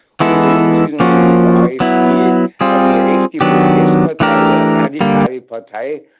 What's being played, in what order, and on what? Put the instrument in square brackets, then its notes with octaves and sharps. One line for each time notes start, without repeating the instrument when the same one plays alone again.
[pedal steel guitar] E3 G#3 B3 E4 A4
F3 A#3 C#4 F#4
F#3 B3 E4
G3 C4 F4 G#4
D#3 F#3 B3 D4 G4
E3 A3 D4 G4 A#4
D3 G3 A#3